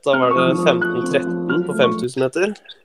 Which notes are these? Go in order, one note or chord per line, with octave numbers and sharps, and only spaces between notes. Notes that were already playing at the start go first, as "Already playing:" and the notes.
C4 F6
D#6
C#6
F3 D#6
F3
F3 F#6
C4
F3
F#3 F6
A3
C#6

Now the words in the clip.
Da var det 15-13 på 5000 meter.